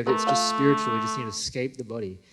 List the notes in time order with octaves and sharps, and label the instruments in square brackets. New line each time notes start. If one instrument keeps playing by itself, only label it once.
[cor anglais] A3 [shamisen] A#4 B4
[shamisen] F4 F5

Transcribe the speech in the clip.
of it's just spiritual, we just need to escape the body.